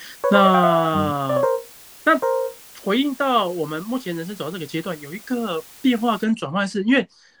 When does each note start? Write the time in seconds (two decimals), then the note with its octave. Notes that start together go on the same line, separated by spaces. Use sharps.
0.24 B4 C#5
0.34 C5 D5
0.44 C#5 D#5
0.54 F5 G5
0.63 E5 F#5
1.29 D5
1.36 C#5
1.43 A#4 C5
2.22 A#4 C5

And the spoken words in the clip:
那、嗯、那回应到我们目前人生走到这个阶段，有一个变化跟转换，是因为，